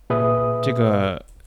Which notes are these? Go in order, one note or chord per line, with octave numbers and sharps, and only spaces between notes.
A#2 G#4 B4 E5 D#6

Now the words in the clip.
这个